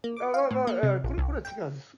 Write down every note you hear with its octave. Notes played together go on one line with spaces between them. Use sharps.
A#3
D6
F5
A2
A#3
C3
A#1
C2
G5